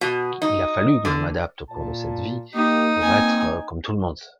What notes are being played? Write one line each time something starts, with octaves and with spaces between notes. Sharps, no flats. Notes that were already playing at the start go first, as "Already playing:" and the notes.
B2
D#4
D3
A#2 A5
A#3 D#4 G4
A#3 C4 G#5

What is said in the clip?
Il a fallu que je m'adapte au cours de cette vie pour être euh, comme tout le monde.